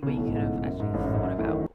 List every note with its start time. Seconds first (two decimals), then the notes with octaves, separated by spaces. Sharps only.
0.03 C#3
0.07 B1 B2
0.17 A1 A2
0.26 G#2
0.36 G#2
0.65 F#2
0.80 G#2
0.94 A1 A2
1.04 F#2
1.13 G#2
1.23 F#2
1.38 A1 A2
1.47 D#3